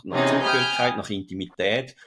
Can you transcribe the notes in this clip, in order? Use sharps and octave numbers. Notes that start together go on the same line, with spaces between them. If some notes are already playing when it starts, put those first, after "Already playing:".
C3 E3 B3 C#4 D#4 G#4
G5 G#5 B5 D#6 F6 G6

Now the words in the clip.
nach Zugehörigkeit, nach Intimität.